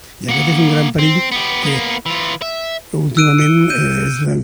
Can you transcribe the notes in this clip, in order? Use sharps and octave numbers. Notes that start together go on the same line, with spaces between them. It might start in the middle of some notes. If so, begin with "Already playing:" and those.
A#3 F#5
C4
B3 G4
A#3 B3
E3 F4
E5
E6 F#6 D7 D#7
C#7 D7 G7
G6 D#7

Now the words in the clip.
I aquest és un gran perill que últimament eh, és